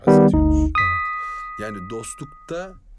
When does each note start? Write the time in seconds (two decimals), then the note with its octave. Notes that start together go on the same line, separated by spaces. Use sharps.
0.07 D#3 G3 B3
0.33 G1 D2 D#4
0.75 D#6 B6